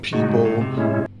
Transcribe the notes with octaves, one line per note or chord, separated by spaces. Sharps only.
A2 C#3 G#3 D#4 F#4
G#2
A2
C3
A2 G#3 C#4 E4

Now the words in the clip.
people